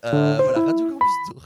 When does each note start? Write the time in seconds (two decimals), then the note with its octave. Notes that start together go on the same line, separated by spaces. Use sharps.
0.13 D3
0.39 C5
0.56 E4
1.01 B5